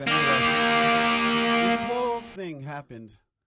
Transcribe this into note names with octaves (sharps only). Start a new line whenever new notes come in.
A#3 G4